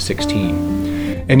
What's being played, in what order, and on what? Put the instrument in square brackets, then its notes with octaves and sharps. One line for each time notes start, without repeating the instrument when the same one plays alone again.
[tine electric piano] D4